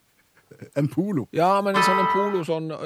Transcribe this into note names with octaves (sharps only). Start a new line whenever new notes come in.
G3 A4 D#5 B5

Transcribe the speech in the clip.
En Polo. Ja, men en sånn en polo, sånn,